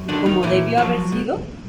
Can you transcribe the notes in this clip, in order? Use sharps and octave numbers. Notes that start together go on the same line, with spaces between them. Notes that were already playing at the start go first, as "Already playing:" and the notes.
Already playing: F#2
D3 D#3 D4
D#3 D#4
A#2 E3 E4
F3 F#3 F4
B2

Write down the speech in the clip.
como debió haber sido